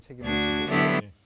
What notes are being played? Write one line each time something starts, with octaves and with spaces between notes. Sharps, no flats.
D2 D4 F#4 G#6
D3 F#3 A3 B3 E4 G4